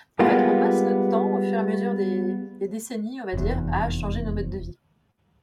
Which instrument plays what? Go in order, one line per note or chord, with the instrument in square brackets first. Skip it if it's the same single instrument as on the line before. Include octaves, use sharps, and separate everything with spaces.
[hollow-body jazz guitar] G3 G#3 A#3 B3 F4 G4
[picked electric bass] F1 E2